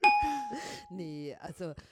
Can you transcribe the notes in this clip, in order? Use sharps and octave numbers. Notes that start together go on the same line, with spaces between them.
G#5